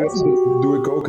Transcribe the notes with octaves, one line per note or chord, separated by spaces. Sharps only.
F#4 G4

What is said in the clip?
wedstrijd doe ik ook.